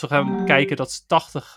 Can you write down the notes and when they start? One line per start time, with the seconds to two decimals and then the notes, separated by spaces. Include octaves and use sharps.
0.17 G3
0.22 A#3
0.28 G4
0.33 F#3
0.39 G4